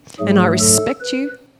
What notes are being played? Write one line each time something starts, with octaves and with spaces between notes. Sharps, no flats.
G#2 F#3 A3 G#4
A4
B4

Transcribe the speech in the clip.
and I respect you